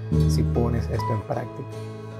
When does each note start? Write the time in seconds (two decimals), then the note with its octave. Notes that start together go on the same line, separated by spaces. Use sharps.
0.12 D#2
0.99 B5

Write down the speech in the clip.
si pones esto en práctica.